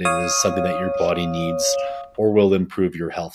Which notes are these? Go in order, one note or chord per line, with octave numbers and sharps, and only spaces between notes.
C#5 F5 D#6